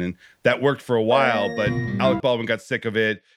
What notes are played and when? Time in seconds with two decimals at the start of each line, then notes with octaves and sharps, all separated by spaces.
1.11 A#3 F4 C#5
1.28 A#6
1.66 B2
1.87 A2 G3
2.04 B1 E4 F5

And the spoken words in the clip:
And that worked for a while, but Alec Baldwin got sick of it.